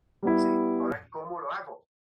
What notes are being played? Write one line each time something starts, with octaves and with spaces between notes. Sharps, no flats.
G3 B3 E4